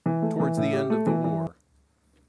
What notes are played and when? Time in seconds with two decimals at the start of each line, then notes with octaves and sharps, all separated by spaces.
0.06 E3
0.22 A3
0.40 E3
0.57 A2
0.73 G4
0.90 A3
1.07 E3
1.24 E3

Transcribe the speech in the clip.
towards the end of the war.